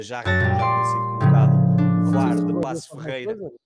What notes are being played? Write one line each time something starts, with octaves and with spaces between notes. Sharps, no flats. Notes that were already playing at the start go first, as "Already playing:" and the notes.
F#2 F#4 A5 A6 A#6
A#2 G3
D5 C6
A2 C#3 F3
D4
G#3